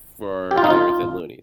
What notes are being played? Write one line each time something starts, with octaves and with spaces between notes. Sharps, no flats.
G4
F4
D#4
F4